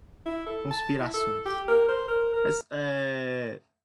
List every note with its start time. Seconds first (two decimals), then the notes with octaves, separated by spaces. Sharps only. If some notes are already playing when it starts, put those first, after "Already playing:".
0.25 E4
0.46 A4
0.71 A5
1.00 E4
1.14 A4
1.45 G4
1.68 A#4
1.88 C5
2.08 A#4
2.33 A#4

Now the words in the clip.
conspirações. Mas é,